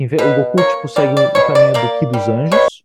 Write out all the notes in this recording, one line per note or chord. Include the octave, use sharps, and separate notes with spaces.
B2 B4
A#3 C#5
G3 D5
D5
B2 C#5
D5
A#3 D5
G3
B2 C#5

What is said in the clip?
o Goku tipo segue o, o caminho do Ki dos anjos,